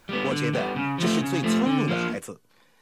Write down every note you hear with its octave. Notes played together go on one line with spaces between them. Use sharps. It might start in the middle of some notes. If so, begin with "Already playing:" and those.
G3 B3
D3
G3 B3
C#3
F3 A3
C#3
F3 A3
D3
F3 A#3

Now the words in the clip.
我觉得这是最聪明的孩子。”